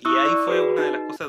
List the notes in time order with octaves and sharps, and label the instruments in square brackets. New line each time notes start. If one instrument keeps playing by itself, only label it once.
[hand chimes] E4 C#6 D#6 E6 F#6
D5
F#4 G#4 B4
D#4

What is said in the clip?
y ahí fue una de las cosas